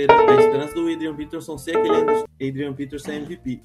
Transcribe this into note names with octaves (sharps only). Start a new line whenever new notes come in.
A#4
A4
G#4
A4
A4
G#4
A4
A4